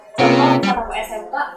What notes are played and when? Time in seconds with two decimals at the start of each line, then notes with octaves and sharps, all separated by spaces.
0.18 C3 A#3 C#4 F4 G#4 B4
0.63 G3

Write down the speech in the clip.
contoh saat aku SMK,